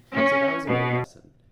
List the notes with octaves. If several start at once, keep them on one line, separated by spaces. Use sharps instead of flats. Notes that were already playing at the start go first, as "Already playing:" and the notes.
C#4
B2